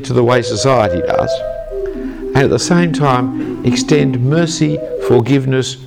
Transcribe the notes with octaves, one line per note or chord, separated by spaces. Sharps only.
F#4
C5
B4
D#5
D#5
C5
B4
C5
E5
D#5
G4
F#4
E4
B3
C4
E4
G4
F#4
E4
D#4
C4
C4
C4
C4
D#4
F#4
E4
B3
C4
C4
D#4
E4
B4
D#5
B4
G4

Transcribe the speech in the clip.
to the way society does, and at the same time extend mercy, forgiveness,